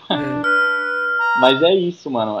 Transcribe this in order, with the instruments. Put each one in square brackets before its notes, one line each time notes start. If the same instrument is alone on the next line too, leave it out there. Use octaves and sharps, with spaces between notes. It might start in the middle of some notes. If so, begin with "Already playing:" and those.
[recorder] D4
[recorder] B4 [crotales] F6
[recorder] A#5